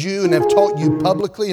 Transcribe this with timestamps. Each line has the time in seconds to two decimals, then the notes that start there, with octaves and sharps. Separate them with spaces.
0.24 F4
0.40 G#4
0.82 D#3